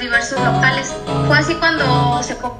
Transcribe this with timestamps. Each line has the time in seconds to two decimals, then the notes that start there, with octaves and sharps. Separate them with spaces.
0.13 C#5
0.36 C#2 B2 F#3 B3 B4
0.54 F#4
0.71 E4
0.89 D#4
1.07 E2 C#3 E3 A3 D#4
1.78 E2 C#3 E3 A3
1.95 D4
2.12 D4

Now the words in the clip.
diversos locales. Fue así cuando se,